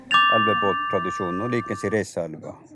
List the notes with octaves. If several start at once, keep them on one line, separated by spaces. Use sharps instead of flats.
D6 G6 A6 F7